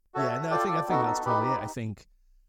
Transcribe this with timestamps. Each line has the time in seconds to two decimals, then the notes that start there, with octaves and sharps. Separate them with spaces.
0.14 F#4 A4 C#5 E5
0.51 F4 A4 D5 G5
0.88 B3 D#4 F#4 A4
1.26 D#4 G4 B4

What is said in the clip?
Yeah, no, I think I think that's probably it. I think